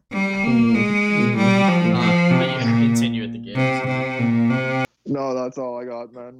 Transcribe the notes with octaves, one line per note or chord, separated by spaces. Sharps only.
G3
A#3
G#3
G3
F3
F3
C3
A#2
C3
C3
A#2
C3